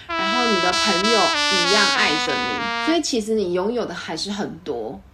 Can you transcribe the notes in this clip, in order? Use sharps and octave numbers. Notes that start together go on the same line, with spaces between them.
E4
E4
E4
D4
C#4
B3
B3
A#3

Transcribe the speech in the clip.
然后你的朋友一样爱着你，所以其实你拥有的还是很多，